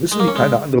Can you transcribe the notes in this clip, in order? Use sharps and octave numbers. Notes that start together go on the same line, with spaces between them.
G#3
A#3
C#4
G#3